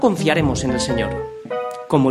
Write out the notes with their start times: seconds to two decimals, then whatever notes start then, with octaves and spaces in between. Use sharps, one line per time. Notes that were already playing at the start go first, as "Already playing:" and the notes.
0.18 D#3 G3
0.40 B1 E2 G#2 C3
0.68 C2 F2 A3 C5 A5 A6
0.88 C#2 C3 A#4 C#5 G#5 A#6
1.17 A4
1.50 B4 D#5 F#5 D#6